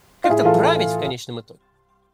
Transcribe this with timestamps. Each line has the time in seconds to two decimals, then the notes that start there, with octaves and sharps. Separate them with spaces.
0.24 F4
0.29 A2 E4 G#4
0.44 E3 F4 A4